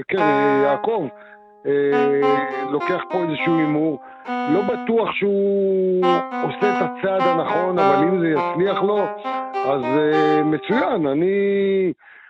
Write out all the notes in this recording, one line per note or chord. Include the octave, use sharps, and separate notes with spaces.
G#3
B3
C4
G4
F4
D#4
C4
B3
C4
B3
B3
C4
G#3
G3
F3
G3
G#3
C4
G4
D#4
G4
D4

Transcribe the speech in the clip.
כן, אה, יעקב, אה, לוקח פה איזשהו הימור. לא בטוח שהוא עושה את הצעד הנכון, אבל אם זה יצליח לו, אז אה, מצוין. אני...